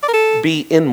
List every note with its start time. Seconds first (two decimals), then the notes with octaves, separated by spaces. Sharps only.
0.03 D5
0.08 A#4
0.13 A4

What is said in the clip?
be in